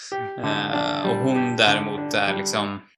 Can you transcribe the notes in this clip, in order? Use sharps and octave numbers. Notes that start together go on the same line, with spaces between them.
G4
D3
D4
G3
G4
D3
D4
G3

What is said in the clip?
Mm. Eh, och hon däremot är liksom,